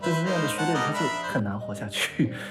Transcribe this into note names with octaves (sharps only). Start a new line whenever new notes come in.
B4 C5 E5
A#3 D#4 C5
F#5 A5
G3 A#4 D#5
D4 E5 B5
C5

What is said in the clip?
但是那样的书店它就很难活下去。